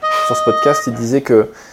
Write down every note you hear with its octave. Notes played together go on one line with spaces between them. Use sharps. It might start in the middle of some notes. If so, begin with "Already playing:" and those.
D#5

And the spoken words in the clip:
sur ce podcast. Il disait que